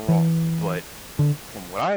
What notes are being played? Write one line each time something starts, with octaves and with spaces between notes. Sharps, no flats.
E3
D3